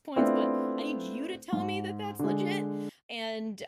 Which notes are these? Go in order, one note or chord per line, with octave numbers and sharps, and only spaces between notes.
A3 B3 C4 D4 E4 F4
G#2
D3 G#3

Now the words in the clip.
points, but I need you to tell me that that's legit. And